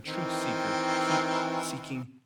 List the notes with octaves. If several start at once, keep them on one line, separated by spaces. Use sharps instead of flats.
D#3 E3 C4